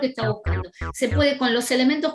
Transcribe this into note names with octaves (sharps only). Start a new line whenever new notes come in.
B2
E2
F#2
E2
F#2